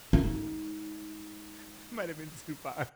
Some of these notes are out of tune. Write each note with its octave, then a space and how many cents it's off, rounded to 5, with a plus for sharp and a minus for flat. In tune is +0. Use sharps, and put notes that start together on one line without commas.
G#3 +0 D#4 +25